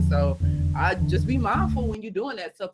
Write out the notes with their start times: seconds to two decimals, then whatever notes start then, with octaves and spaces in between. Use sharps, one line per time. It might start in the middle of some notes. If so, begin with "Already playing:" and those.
Already playing: E2 D3 F3
0.40 F1 E2 D3
0.97 F1 E2 D3
1.54 E1 D2 D3 A3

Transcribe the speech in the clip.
So I just be mindful when you're doing that stuff.